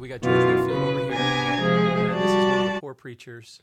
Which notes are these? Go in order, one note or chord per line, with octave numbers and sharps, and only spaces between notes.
F#2 B2 E3 F4
C#3 B4
C3 B3 D4 G#5 A#5 G#6
C3 F3 G#3 G#4
G3 F#4 D5 A5